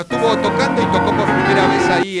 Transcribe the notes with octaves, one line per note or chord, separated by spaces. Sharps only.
C#3 F3 D#5
F#1 C5
F#2 D#3 A#4
F#1
F#2 D#3
F#1 A#4
E2 C#3 F3
F#1 G#4
F#4
E2 C#3 F3 G4
G1 G4
C#3 F3 F#4